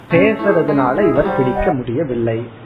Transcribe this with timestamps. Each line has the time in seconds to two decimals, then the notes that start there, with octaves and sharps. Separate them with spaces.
0.10 A3 C#4
0.38 A3 E4 G#4
0.68 G#3 C#4
0.96 E4 G#4
1.16 F#3
1.25 G3 C5
1.54 D#5 F#5